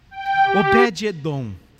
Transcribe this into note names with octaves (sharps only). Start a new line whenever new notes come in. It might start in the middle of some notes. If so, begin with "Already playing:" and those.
G5
G4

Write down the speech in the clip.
Obed-Edom,